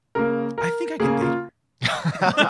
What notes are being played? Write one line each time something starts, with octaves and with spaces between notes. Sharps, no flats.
C#3 A#3 A#4
A#4
C#3 A#3 G#4
F4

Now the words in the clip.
I think I can date her.